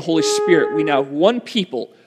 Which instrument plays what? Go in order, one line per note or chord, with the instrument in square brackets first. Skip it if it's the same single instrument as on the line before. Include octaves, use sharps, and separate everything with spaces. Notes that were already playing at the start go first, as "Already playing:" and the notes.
[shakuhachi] G#4